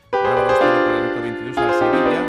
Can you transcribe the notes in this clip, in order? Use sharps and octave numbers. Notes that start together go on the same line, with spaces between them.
G4 B4
G#4 C5
B4 D5
G#4 C5
D4 F4
F4 G#4
G#4 C5
D#4 G4
C4 D#4
B3 D4